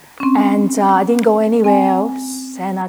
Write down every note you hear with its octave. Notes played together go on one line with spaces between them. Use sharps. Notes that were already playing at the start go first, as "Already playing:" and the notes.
C4 C#4
C4 G#5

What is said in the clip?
And uh, I didn't go anywhere else. And I